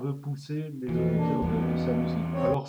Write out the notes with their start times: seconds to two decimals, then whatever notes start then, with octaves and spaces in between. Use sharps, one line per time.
0.89 F2 B2 E3
1.18 A#3 D4
1.42 E2 B2 G3
2.35 C4 C#5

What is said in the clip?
veut pousser les auditeurs de, sa musique. Alors